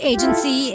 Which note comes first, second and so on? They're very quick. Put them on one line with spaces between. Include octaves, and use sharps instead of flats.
G4 F4 E4 A4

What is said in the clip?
agency